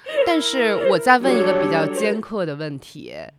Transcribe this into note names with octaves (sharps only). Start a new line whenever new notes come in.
E4 A#4
F#3 G3 D4 G4 A4 C#5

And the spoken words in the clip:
但是我再问一个比较尖刻的问题，